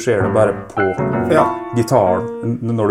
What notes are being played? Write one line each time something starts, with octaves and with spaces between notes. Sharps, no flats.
A1 G2
G5 E6 F#6 C7
E1 C#3 F#3 A3
F#2 A#2 B3
E4 F4 F5 A5 B5 C#6
A#3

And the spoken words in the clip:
ser det bare på Ja. gitaren når